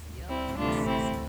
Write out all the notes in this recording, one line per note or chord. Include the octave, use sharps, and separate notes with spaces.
C4 E4
D2 C3 E3 A3 D4 F4
C4 E4